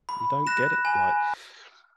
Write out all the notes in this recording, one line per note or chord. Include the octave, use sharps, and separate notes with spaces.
B5
F#6 A#6 E7
G#5